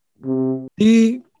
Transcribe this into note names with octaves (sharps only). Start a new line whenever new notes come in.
C3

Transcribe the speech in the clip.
The,